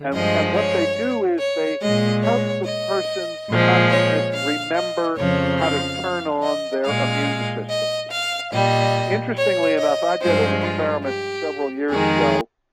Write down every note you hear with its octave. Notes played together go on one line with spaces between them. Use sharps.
G2 F3 G#3 D#5
C#5
C#5
A#2 G#3 D#5
C#5
D#5
A#2 F3 G#3
C#5
F5
D#5
F2 C#3 F3 C#5
F5
D#5
A#2 G#3 F5
D#5
F5
A#2 G3 D#5
C#5
D#5
G2 F3 G#3 C5
F4
G4
F2 D#3 G#3 G#4